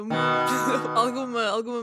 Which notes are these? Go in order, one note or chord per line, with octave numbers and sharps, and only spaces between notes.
B2 D#3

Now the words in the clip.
um, alguma, alguma